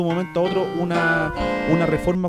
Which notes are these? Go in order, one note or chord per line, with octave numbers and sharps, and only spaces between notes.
D#3
B1 G4
A#2 F4 G4 B4 D5 D#6
F3 G#3 A#3 D4 C5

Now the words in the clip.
un momento a otro una, una reforma